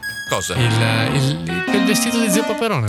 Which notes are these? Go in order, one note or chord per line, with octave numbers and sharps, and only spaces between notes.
G#6
D#3 A#3 C4
F#4
A#3 C4 D#5
D4